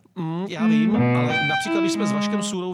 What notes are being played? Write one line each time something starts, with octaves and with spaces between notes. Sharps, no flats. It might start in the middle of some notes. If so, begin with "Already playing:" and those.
A3
B2
G5
E4
G#3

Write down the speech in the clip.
Mm, já vím, ale například, když jsme s Vaškem Sůrou